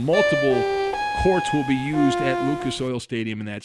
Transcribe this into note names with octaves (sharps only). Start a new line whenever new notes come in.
D5
G4
G#5
F4